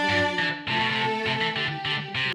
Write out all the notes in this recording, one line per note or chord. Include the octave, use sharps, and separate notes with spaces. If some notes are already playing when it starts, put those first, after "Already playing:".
Already playing: D4 D5
G2
E3
C3 A3 A4
B2
C3
C3
E3
D3 G4
D3
C3